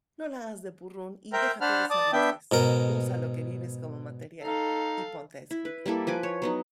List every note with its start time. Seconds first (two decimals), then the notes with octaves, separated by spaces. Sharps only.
1.33 A#4 C5 E5 G5 A#5
1.61 D4 C5 F#5 A5 B5 F6
1.90 D5 A5 D6 D#6
2.13 B3 D4 E5 G5
2.52 G#2 B2 A#4
4.42 D#4 A4 F5
5.51 E4
5.65 B4
5.86 G3 A#3 E4 A4
6.07 F3 B4 G#5 D6
6.23 C#5
6.42 F#3 B3 D#4